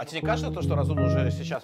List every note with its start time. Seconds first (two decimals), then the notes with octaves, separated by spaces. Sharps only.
0.23 D#2 D#3
0.60 F#2 C#3 E3
0.97 F#2 C#3 E3 D#5
1.38 E3